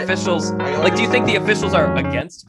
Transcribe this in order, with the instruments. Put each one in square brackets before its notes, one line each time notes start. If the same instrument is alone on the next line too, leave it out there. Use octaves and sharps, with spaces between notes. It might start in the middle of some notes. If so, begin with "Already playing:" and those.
Already playing: [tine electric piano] F#3
G#2
G#2 A#4
F#3
F#3 B4
A#4
G#2
G#4
G#2 F#4
F#3 D#4
D#3 F4
G#3 C#4
F2 C#4
C#4
F2
C#4
C#3 D#4
C#4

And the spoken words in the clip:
officials. I like, do you think the officials are against